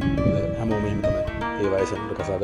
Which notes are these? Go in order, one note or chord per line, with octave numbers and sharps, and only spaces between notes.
C#4
D5
D#4
D#5
A3
A#3
G#3
B3
A#3
D#3